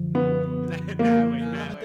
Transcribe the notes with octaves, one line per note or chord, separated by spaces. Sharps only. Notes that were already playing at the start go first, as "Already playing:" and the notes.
Already playing: F#2 D3 F3
B3
A#3